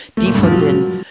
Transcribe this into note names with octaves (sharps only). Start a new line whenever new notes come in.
A3
A#2
G2
F3
F#3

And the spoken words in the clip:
die von den